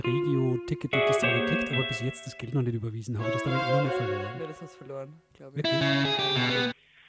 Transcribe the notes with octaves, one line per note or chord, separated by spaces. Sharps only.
F4
F#4 G#4 D5 E5 F#5
A#3 G4 C5 C#5 F#5
E5
E4 C#5
C5 F5
F#4 C#5
E4
C#3
G#4
G4
B2
B3